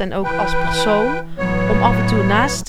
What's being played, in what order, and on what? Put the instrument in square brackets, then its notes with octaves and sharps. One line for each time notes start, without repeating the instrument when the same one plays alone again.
[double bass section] E3 [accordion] B4 G5
[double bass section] A2 E3 F#3 [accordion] B3 C#5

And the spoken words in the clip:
en ook als persoon, om af en toe naast,